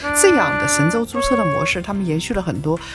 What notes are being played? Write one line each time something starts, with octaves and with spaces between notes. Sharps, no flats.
D4
C#5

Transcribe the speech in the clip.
这样的神州租车的模式，他们延续了很多，